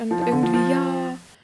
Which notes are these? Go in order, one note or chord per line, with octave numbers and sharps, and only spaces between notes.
F3
F3
D3
F3
F3